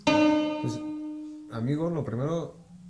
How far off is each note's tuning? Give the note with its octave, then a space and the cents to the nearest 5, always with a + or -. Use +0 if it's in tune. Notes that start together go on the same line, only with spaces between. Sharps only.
D#4 -40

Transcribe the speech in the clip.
Pues, amigo, lo primero